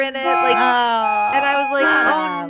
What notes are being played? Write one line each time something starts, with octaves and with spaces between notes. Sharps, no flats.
F4 F#5 G#5 E6
G#5
D#4 G4 F6 G#6
C#6